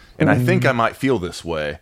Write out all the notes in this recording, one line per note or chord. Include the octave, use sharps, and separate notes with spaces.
D#3
C#4
D3
B2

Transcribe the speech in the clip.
and I think I might feel this way.